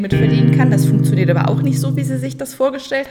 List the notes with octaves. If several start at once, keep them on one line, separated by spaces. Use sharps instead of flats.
C3 D#3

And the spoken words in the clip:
mit verdienen kann. Das funktioniert aber auch nicht so, wie sie sich das vorgestellt